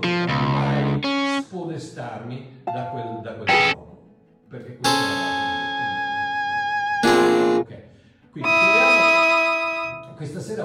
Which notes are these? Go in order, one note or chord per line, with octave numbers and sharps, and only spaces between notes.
F3
C#2
C#4
F5 A5
C#4 G#4 A4 B4 G5
C#4 A4 C5 G#5
A#3 C4 D4 F4 G#4
E4 D#6